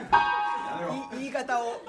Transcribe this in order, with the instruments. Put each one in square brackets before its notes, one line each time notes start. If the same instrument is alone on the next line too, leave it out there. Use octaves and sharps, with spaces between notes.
[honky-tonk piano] G#5 A#5 B5 C#6 D#6 G6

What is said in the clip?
言い方を。